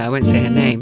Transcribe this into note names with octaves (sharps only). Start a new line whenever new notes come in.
G2 F3 A3 A#3 D4
A3 D4